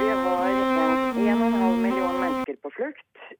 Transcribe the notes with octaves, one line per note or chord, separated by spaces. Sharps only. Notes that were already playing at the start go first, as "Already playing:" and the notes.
Already playing: C4
C4
A#3
C4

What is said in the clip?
Vi har 1,5 million mennesker på flukt.